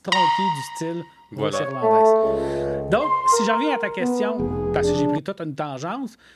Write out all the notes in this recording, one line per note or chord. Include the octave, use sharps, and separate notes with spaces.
A#5
C#5
A3
C#2
C6
A#4
B3
F1 G#4
D4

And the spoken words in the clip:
tronquée du style russe Voilà. irlandaise. Donc, si je reviens à ta question, parce que j'ai pris toute une tangence,